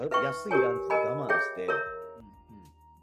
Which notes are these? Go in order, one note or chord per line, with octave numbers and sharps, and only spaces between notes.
B4 E5 G5 C#6
G4 A#4 C#5 G#5
A#4 D#5 G#5 B5
G#4 C#5 E5 G5
A#4 C#5 E5